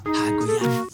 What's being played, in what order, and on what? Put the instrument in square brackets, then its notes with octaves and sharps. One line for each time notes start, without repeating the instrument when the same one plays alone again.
[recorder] D#4 [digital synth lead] G#4
[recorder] A4
[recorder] A#3 [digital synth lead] F#4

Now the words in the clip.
her går jeg.